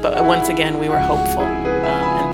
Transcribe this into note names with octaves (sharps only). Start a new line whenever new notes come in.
F#4
E4
E4
F#4
F#4
E4 G#4
G#4 B4
E5 G#5
G#5 B5